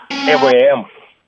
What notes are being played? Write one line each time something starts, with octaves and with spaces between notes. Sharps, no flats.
C#4
C4